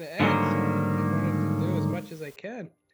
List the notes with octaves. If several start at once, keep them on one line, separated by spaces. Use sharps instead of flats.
G#2 D3 D#3 F#3 G3 A#3